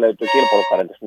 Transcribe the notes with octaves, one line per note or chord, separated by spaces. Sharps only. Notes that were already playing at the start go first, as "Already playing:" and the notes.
C#5 A#5